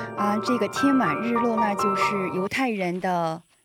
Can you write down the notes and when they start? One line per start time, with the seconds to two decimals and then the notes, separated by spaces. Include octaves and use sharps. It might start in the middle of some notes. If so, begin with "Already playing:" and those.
Already playing: A#2 A3 D6 F6 G6
0.18 C6 E6
0.47 D6 F6
0.76 E6 G6
1.06 D6 F6
1.36 A#5 D6
1.57 A#5 D6
1.79 C6 E6
2.01 A#5 D6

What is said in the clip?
啊，这个天满日落，那就是犹太人的